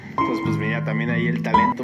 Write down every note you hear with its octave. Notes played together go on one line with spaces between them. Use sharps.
C#4 E4 C6
A2 D#3 G#3
E3 A3
G#3 B5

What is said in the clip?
Entonces, pues mira, también ahí el talento